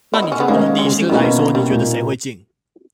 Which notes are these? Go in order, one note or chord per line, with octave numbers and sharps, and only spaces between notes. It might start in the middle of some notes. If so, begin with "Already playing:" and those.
E4
D#4
C#4
B3
D#3 G#3 A#3 C#4
G#3
B2 D#3 A#3 C#4 E4 A#4
D#3
A#3
G3
A#2 A#3 D#4